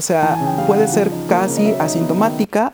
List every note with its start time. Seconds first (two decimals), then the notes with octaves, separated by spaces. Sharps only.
0.22 E3 A5
0.34 G#5
0.40 C#3
0.46 G5
0.58 G3 F5
0.69 F#5
0.76 C#3 F5
0.93 F3
1.12 D#4
1.30 A#3
1.47 C#3
1.57 D#5
1.65 F#3 E5
1.83 D#4
2.01 B3
2.18 D#3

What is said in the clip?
sea, puede ser casi asintomática,